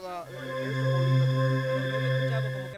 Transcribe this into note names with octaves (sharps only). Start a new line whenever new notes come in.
C3 C5 G#6 A6